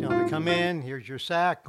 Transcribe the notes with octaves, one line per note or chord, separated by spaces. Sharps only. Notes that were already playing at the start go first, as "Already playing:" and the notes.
Already playing: A2 G3 C4 D#4
F4
F4